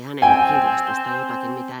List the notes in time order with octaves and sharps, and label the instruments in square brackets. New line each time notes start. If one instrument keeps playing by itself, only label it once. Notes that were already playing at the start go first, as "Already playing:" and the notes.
[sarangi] C4 [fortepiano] G5 G#5